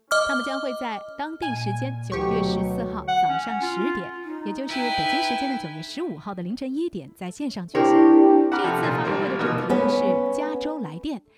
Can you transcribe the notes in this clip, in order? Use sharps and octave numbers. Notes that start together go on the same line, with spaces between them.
D#5 D6 F6
A#2 G#5
D2 B2 F#3 G4 C#6
F#5
C#4
F4
D#4
E4 B4 G5 G#5
C4 D4 E4 G4 A#4 C#5
F#5 A#5 B5 D6 F6
C3 F3 A4
A#2 D#3 F3
G#1 G3 A#4 C5
B2 D#3 F3 A#3
B3 C#4